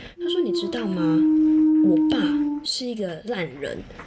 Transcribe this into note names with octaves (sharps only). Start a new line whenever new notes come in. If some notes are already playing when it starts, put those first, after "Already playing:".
F4
F4
E4
D#4
D4